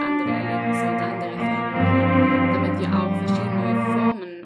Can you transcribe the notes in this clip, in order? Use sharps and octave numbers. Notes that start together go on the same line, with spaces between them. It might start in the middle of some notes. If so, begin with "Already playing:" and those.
Already playing: D4
A#2 F3 A#3
A#3
G2 F3 C4
G3
A#2 F3
A#3